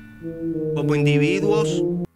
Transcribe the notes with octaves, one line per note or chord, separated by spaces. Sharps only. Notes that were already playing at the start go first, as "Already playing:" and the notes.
E3
D#3
D3
D#3
F3